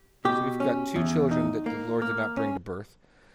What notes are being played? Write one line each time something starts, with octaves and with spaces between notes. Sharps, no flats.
B2 G4
C#4
E2
D#4
A#3
A#3
C#4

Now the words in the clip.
So we've got two children that the Lord did not bring to birth.